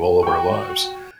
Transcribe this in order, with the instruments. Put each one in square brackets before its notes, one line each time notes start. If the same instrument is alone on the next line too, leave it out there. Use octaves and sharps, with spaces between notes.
[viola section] F#4 [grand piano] G5 C#6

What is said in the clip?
all of our lives.